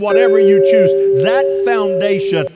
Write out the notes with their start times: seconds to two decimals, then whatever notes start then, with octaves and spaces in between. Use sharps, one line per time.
0.10 G4 C#5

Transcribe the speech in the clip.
whatever you choose. That foundation